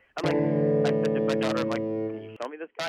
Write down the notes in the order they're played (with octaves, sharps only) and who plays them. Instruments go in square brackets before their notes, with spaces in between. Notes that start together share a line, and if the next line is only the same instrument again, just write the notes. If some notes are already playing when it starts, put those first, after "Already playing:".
[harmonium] A2 [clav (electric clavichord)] D3 E3